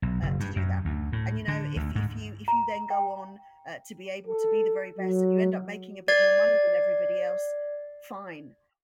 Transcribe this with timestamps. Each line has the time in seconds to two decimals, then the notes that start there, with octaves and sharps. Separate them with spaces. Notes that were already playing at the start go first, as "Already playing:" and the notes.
0.02 B1
0.22 F#1
0.40 G2
0.56 F#2
0.85 D2
1.13 A2
1.48 D3
1.76 D2
1.95 G#2
2.48 A#5
2.90 G5
4.27 A4
4.99 F#3
6.08 D5 G#6 C7